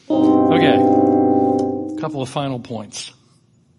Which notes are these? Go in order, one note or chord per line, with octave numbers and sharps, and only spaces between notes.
G2 B2 C4 D#4